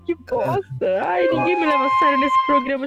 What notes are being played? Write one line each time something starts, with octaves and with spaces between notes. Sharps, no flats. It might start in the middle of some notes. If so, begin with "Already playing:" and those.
C5
G#5
C6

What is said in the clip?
Que bosta. Ai, ninguém me leva a sério nesse programa.